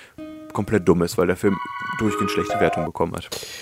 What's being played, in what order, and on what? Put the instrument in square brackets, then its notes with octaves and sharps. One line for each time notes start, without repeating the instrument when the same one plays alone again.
[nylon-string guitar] D#4
[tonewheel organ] B5 C#6 F#6
[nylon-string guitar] D#4 F#4 G#4 [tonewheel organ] D#6
[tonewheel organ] C5 D#5 F#5 [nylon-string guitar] F5